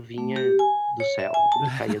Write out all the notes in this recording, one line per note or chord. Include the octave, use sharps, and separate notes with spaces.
A3
G4
G#5
C#5
E5
G#5
A5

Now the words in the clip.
vinha do céu, ele caía